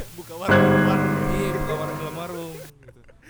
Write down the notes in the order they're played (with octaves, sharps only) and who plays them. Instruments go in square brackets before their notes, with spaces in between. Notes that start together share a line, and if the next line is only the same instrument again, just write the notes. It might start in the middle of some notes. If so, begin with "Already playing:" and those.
[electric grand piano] G1 G#2 G3 C5 F#6 G#6